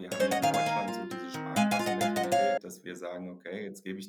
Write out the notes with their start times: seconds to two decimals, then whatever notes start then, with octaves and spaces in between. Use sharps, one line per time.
0.12 C#5
0.20 C#4 C5 D#5
0.31 D#5 F#5
0.42 D#3 F5 G#5
0.54 F5 G#5
0.66 A#3
0.88 F4
1.11 C4
1.34 D#3
1.56 G#3 F5 G#5
1.71 F5 G#5
1.79 F4
1.86 D#5 F#5
2.01 G#3 F5 G#5
2.16 D#5 F#5
2.23 C3
2.32 C#5 F5